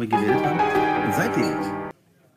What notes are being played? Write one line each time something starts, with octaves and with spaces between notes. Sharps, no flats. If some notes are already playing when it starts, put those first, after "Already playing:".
G3 G#4 G#5
G4 G5
D#3
F#4 F#5
G2 G#4 G#5
D#3 G4 G5
G2
G2
D#3
G2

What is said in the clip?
wir geredet haben. Und seitdem